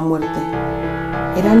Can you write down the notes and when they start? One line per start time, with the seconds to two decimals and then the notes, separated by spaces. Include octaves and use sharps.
0.22 E3 A4
0.53 C2
0.83 E3
1.13 C2
1.44 E4